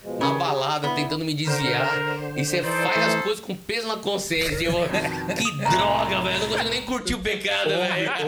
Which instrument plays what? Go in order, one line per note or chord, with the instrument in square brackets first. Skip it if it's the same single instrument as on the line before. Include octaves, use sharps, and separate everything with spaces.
[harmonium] B2 F3 G#3
[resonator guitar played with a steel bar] C#3 [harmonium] G3 A#4 B4
[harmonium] G4 G#4
[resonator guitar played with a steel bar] B3 [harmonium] D4 E4
[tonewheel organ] D3 C5 [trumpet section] A#4
[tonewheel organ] E3 D5 [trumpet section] D#4 A4 C5
[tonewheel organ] E3 A3
[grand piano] F2 B2 D#3
[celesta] D#6
[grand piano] C2 A2 F#6 [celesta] A#5